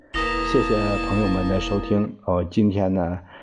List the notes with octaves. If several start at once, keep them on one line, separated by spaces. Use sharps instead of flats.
E1 A#3 E4 B4 A5 D#6 A#6 F7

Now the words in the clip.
谢谢朋友们的收听，哦，今天呢，